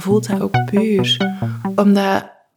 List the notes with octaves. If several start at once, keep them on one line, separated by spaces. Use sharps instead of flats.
B2
G3
B2 F#5
G3
B2
G3 F#5
A#2
G3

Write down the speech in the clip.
voelt dat ook puur, omdat,